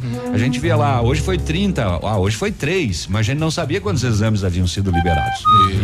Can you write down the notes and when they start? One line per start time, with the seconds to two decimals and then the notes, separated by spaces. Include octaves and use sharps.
0.13 B3
0.61 A2
0.96 C#2
4.93 G5
5.05 G5
5.45 D#6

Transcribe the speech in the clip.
Uhum. A gente via lá, hoje foi 30, ah, hoje foi 3, mas a gente não sabia quantos exames haviam sido liberados. Isso.